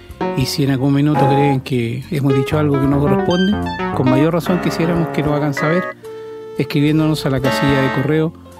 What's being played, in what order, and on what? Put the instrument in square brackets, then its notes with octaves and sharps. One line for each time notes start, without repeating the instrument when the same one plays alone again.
[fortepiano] F#3
[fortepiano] C#2 A2 C4 [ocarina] G#5
[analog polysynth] G#4
G2
E4
E2
G3
F#4
G6
F2
A5
F#3
G#2
D#4
[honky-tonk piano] A1 D#5 [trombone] C#3 [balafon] G#3 G4
[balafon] D3 G#4 A#4
[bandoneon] B2 C#5 D#5 [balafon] D4 [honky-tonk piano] B6
[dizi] A4
[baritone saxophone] A3 [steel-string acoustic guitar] C#4 [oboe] D#4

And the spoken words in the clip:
y si en algún minuto creen que hemos dicho algo que no corresponde, con mayor razón quisiéramos que nos hagan saber escribiéndonos a la casilla de correo